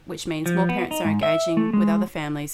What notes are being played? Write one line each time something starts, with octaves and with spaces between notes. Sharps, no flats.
F3
B3
D#4
G#2
E5
A3
G#3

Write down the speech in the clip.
which means more parents are engaging with other families